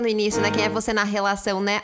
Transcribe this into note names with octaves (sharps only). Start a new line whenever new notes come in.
G#2 D#3 A#3